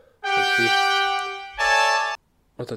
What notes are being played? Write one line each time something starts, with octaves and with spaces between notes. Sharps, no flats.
G4 F#5 G5
A4 C#5 D5 E5 G#5 A5